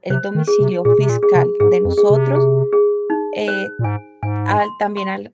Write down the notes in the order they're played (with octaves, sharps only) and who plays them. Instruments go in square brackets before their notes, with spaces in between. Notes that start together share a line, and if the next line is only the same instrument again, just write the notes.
[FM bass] C3 [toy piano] C5
[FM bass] D#3
[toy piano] G#4
[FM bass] C3
[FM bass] A#2 [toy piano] G#4
[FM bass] C3
A#2
[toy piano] G#4
[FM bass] C3
[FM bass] G#2 [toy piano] G#4
[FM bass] F2
[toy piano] G#4
[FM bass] C3
[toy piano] G#4
G#4
D#4
C5
[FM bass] A#2
[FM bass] G#2 [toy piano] G#5
[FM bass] G#2 [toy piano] G#5
[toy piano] C6
C6